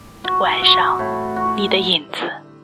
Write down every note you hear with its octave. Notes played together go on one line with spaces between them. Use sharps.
F#4
F#4
A2
F#4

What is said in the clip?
晚上，你的影子